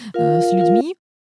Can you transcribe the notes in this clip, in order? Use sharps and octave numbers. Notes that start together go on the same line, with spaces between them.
F4 A#4 F5
F4 A#4 F5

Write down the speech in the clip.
э, с людьми.